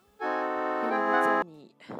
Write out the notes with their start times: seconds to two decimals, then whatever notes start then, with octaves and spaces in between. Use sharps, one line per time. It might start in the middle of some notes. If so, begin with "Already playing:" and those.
0.20 C4 D#4 F#4 A4 G#5
0.89 C4 E4 G#4 G5
1.13 F#5